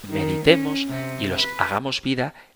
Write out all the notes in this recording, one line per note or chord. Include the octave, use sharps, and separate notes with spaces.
D#3
C#4
C3
B4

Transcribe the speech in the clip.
meditemos y los hagamos vida